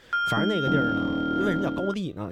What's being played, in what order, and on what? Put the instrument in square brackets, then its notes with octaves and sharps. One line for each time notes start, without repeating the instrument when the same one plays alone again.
[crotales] F6
[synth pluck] G#3 D#4
[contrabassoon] D#1 [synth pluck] C#3 F#3
[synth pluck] F4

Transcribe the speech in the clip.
反正那个地儿呢，为什么叫高地呢？